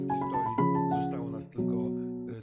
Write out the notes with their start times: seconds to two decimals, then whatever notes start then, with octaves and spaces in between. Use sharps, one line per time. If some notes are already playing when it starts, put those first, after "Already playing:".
Already playing: C#3 F#3
0.10 G#5
0.21 B5
0.33 A5
0.46 B5
0.58 C#3 F3 B5
0.75 A5
0.91 F#5
1.58 B2 F#3